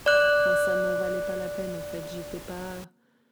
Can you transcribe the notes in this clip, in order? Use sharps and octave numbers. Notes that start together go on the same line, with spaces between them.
D5 F#6